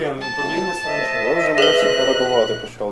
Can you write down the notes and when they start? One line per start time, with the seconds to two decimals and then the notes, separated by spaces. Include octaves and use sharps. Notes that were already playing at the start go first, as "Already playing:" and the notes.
0.21 A5
0.83 C5 D#5 E5
1.58 G#4 B4 F#6